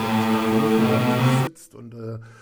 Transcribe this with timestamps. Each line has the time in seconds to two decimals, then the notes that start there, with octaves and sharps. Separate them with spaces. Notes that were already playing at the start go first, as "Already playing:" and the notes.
Already playing: A2
0.80 B2
0.99 B2
1.18 C3